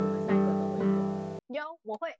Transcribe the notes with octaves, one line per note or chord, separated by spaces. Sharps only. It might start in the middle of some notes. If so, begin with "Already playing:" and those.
Already playing: G2 E3 G3 A4
G2 E3 G3
G2 E3 G3 B4